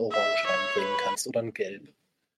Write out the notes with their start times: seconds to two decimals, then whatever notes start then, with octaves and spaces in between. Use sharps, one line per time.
0.12 E5
0.46 C#5
0.79 B4